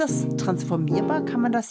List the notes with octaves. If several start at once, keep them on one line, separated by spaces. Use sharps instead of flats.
C3 D#3 A#3
F3 G#3 C#4 G4 A#4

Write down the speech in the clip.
das transformierbar? Kann man das